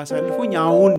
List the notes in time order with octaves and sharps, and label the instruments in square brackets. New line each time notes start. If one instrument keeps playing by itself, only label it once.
[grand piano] C4 [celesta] A#4
[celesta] D5 G5
A#4
D5 G5